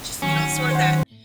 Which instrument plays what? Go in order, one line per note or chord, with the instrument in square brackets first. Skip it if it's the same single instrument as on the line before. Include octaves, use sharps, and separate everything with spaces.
[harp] D#3 F#3 [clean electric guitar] C#4
[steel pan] C5 F#5